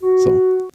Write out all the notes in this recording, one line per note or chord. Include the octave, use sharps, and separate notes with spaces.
F#4